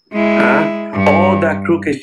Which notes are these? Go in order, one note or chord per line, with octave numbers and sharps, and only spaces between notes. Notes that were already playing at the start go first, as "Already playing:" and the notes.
G#3 E4
G2